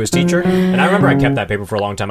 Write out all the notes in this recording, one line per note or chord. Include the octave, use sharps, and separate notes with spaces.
F3
F#3
C#3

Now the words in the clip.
his teacher. And I remember I kept that paper for a long time.